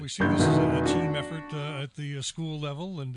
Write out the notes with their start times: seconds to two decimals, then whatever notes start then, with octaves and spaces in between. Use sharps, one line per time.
0.20 F#1 G2 G6
0.39 F1 B2 D#3 E4
0.86 D4 F#4